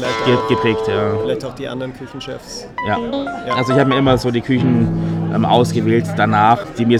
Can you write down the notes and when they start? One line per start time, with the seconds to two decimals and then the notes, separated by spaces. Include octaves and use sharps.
0.04 A2
2.78 B5
2.96 A#3
3.13 C#4
3.27 F5
3.50 C6
3.70 E5
3.91 C#6
4.07 A1
4.57 G#2 E3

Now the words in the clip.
ge geprägt, ja. Vielleicht auch die anderen Küchenchefs. Ja. ja. Also ich habe mir immer so die Küchen ähm, ausgewählt danach, die mir